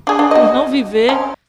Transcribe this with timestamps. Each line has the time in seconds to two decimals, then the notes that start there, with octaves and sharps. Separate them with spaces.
0.07 D4 G#4
0.19 D4
0.31 F#4 D#5
1.09 C4 C#4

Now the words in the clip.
por não viver